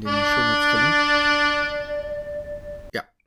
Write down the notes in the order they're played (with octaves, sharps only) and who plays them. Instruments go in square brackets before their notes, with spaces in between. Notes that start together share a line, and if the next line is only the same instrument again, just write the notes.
[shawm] D4 [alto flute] D5